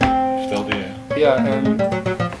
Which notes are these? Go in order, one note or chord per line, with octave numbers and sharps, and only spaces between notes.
C4
C#4
B3
A#3
G#3
A3
G#3
G3
F#3
F#3
F3